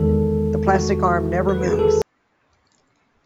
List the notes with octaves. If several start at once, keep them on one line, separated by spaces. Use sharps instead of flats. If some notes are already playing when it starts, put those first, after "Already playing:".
Already playing: E2 D#3 G#3 A4
F#4
B4
G#4
A4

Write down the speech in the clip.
The plastic arm never moves.